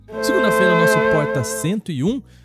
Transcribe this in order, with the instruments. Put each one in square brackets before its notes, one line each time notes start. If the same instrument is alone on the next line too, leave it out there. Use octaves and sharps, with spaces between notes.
[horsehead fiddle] A3 C5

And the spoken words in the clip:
Segunda-feira o nosso Porta 101